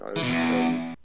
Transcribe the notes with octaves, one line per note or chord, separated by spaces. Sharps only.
E3
B2
E2